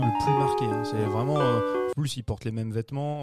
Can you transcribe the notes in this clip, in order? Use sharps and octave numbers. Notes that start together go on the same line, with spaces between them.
D4 G#5
A#5
G#4 G#5
F#4
D4
F#4
D6
D4 B4 B5
F#4